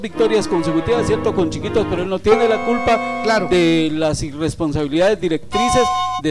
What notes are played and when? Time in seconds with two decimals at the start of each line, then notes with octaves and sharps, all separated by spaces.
0.12 E3 D#4 F4
0.47 E3 C#5
0.94 E2 G#2 D#3
1.62 D#4 F4 G#4
2.31 B3 A4 C5 F5 G5 C#6
5.53 F#5 C6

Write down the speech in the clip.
victorias consecutivas, cierto, con chiquitos, pero él no tiene la culpa Claro. de las irresponsabilidades directrices de